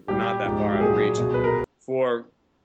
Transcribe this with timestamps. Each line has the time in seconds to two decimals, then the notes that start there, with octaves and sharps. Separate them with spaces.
0.08 A#2 G3 G4
0.44 G#2 F3
0.71 G4
0.81 A#2 F#3 G#4
1.18 B2 F#3
1.34 B4
1.44 A#4